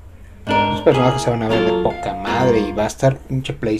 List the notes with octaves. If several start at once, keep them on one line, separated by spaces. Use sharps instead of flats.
G#2 D4 A#4
A#3 E4 G#4
F#3 A#3 F4 A4 A#4
F5
G2 A#3 F4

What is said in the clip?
Los personajes se van a ver de poca madre y va a estar pinche Play